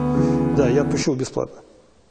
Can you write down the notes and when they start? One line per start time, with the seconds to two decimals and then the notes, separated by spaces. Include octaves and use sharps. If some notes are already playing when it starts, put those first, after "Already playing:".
Already playing: D2 B3
0.14 C#3 E3
0.54 D2